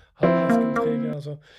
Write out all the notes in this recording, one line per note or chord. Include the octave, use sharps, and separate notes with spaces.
F3 C4 E4
A#3
A#3